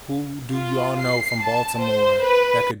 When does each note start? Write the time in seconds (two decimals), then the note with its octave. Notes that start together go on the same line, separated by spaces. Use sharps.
0.53 F4
1.01 C7
1.43 A5
1.79 C5
2.23 B4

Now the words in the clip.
who do y'all know from Baltimore that could